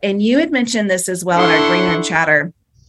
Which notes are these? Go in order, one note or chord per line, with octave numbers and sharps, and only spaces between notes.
D4 E4 A4 F#5 C6 C#6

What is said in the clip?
And you had mentioned this as well in our green room chatter